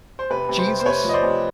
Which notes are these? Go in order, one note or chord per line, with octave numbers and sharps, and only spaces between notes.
C5
C3 B4
C3
C5
C3
C5
C3 B4 C#5
F3 D#5
C5 D5
C3